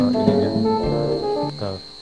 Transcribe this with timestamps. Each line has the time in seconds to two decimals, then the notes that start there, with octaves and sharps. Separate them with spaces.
0.14 A3
0.26 C#3
0.41 A2
0.65 A4
0.79 F2
0.91 A#2
1.07 C2
1.23 G#4
1.36 D4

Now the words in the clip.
ininya ke